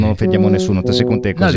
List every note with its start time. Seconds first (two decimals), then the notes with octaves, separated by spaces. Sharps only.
0.22 F#3
0.84 B2